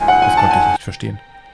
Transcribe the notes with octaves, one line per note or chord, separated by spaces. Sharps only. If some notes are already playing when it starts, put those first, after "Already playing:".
Already playing: C#2 G#5
F#5
G#5
A5
G#5